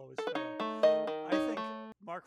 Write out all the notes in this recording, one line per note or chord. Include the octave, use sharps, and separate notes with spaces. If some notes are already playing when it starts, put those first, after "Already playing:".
A4
B4
D#4 C#5
A3
D#3 D#5
D#3
D#4 C#5
A3